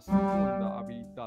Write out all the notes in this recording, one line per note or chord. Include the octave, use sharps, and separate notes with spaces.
G3